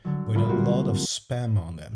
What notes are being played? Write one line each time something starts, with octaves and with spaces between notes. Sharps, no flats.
D3 F#3
G1 D2 A#3 F4 B5
A#3 C4 F#4 G4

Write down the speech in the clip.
with a lot of spam on them.